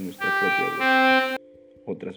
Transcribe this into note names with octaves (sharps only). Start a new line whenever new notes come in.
G4
C4